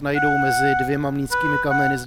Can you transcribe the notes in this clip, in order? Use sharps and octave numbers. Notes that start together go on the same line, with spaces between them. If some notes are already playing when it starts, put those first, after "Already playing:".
F#5
B4
F#5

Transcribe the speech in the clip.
najdou mezi dvěma mlínskými kameny z